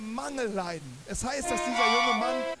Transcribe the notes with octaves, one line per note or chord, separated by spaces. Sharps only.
D#4 F4
F5 F#5 A5 B5 C#6 D6
E4 C5